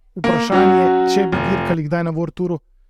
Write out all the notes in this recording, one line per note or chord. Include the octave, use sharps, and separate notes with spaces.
A#3
F#3 C#4 F#4
F1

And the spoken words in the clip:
vprašanje, če bi dirkali kdaj na Vorturu,